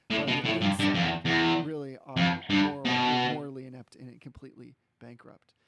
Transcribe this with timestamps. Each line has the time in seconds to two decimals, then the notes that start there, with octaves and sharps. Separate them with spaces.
0.11 A2
0.28 B2
0.45 A2
0.62 G2
0.80 G2
0.95 F2
1.02 E2
1.25 E2
2.17 F2
2.50 G2
2.85 B2